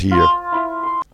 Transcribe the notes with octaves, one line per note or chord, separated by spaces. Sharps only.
F4
E4
C6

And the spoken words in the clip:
hier.